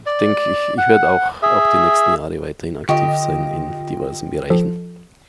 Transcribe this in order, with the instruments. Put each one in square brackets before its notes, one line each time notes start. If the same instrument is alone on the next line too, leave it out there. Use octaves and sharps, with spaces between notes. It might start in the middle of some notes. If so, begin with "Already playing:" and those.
[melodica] D5
F#5
G#4 E5
[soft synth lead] D3 [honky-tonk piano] F4 D#5 [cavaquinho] G4 [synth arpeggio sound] C#6
[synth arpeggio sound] F3 A4